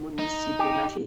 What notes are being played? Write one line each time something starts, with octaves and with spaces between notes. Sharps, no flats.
D#4
G4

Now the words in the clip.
município na